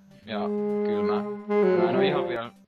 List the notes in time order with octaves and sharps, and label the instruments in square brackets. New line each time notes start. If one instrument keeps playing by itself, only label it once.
[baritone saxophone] G#3
G#3
F#3
F3
G3
F3